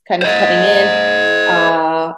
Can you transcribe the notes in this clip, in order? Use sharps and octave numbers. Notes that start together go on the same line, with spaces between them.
C5 D#5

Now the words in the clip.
kind of coming in. Uh,